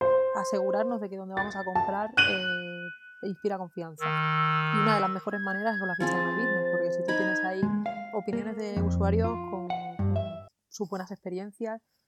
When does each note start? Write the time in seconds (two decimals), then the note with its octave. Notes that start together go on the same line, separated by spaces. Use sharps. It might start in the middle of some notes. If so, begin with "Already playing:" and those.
0.01 C5
1.37 A6
1.75 A5
2.17 F#6 D#7 F#7
4.00 D#3 E6
4.70 E6
5.31 G#6
6.00 F3 C4 G#4 A6
7.08 D#4 B5 G#6
7.63 G#3
7.86 F5
8.33 A#3
8.77 F2
9.24 F4
9.70 F#5
9.99 G2
10.16 E5